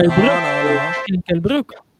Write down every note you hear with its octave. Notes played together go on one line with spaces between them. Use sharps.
C5 E5 G5 A5 C6